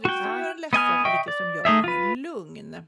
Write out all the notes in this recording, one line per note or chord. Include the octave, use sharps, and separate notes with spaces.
F#4 G5
B3 D#5 G#5 F6
D#5 E5 G5 C#6
D5
A3 D#4 G#4 E5
F4 B4